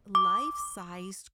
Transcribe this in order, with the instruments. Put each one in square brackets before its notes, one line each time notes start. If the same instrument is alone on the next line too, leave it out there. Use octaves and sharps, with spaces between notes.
[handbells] D6